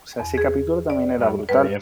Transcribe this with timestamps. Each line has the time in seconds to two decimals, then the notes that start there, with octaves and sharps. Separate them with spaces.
0.20 E2
0.38 G#4
0.90 D5
1.49 B4